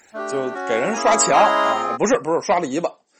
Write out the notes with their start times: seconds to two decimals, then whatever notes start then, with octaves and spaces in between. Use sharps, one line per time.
0.13 A3 D4 G4
0.54 C#4 F#4
0.93 A#3 C#4 E4 G#4 G#5 A#5
1.07 A5 B5
1.20 A#5 C6
1.33 G#3 C#4 E4 G#4 A#5 C6
1.73 C4 F4 G#4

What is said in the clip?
就给人刷墙啊，不是不是刷篱笆，